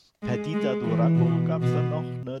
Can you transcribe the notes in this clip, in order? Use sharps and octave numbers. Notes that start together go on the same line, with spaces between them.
G#3
G#3
E3
B2
B2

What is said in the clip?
Perdita Durango gab's dann noch, ne?